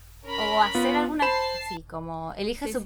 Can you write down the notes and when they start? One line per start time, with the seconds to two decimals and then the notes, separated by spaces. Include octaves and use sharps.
0.24 C#4 A#4 B5
0.75 B3 F4
1.22 C5 A5 B5 C7 E7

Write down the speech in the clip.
o hacer alguna así como elige Sí, su sí.